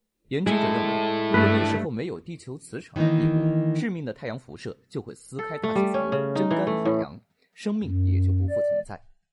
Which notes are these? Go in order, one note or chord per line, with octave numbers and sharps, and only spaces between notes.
G#3 E4 A4
G2 A3 B4
D#3 E3 G3 A#3 D#4
A4
A3
G3
C#4
C#3
D#4
E3
A3
A2
F#2
D5